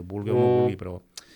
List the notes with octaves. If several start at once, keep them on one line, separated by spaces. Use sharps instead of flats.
B2